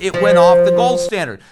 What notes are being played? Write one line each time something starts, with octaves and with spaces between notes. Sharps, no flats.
F3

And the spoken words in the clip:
it went off the gold standard.